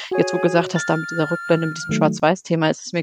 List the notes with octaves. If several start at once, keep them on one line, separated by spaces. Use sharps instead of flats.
F#4 G#4 C#5
F6 A6
D#3 F#3 A3